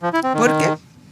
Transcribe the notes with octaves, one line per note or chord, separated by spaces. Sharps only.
F3
E4
C4
D#3
D#3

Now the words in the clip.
porque